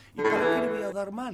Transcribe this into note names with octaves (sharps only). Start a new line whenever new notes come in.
D3
A2
D3
E2
E3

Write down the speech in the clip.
¿Y para qué le voy a dar más?